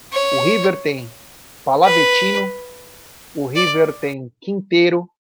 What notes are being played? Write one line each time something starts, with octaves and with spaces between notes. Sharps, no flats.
C#5
B4
D5